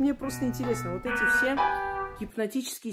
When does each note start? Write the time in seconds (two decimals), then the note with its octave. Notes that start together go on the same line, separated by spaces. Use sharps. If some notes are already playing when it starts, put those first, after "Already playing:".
0.23 B2
0.63 A4
1.07 A#3 B3 B4
1.57 B3 G4 B4 G#5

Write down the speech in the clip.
мне просто интересно, вот эти все гипнотические